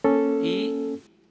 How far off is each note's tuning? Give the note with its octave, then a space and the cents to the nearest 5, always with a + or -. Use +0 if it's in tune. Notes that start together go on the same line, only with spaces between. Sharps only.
A#3 +10 C#4 +0 A4 +0